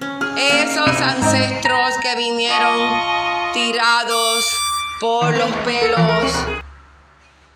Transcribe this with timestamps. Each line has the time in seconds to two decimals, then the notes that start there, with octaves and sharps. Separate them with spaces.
0.01 C#4
0.21 G#4 F6
0.49 A#3 C#4
0.87 C3 D#4 E4
1.22 G#2 C4 D#5 A#5
1.65 A#5
2.48 F4 D#5 A5 C#6
4.10 D6
5.21 D#3
5.35 B3
5.53 G#3
5.66 A#3
5.81 A4
5.97 E3
6.09 A#4
6.22 C4
6.34 B2
6.47 G#4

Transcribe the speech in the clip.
esos ancestros que vinieron tirados por los pelos,